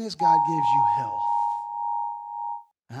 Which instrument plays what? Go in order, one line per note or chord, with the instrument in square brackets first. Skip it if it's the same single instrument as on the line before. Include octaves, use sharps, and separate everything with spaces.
[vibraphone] G#5 A#5